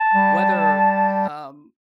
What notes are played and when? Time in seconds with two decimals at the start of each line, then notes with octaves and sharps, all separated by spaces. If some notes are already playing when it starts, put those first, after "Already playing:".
Already playing: A5
0.14 G3